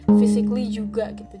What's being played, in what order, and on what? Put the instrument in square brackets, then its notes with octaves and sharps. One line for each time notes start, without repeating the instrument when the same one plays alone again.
[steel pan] G#3